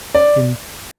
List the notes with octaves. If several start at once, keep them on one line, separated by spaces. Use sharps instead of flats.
D5